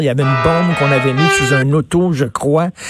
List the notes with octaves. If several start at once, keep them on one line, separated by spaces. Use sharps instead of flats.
D#4 G4 G#4 B4 E5 D6
A3 C#4 D#5
G4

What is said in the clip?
Il y avait une bombe qu'on avait mise sous un auto, je crois.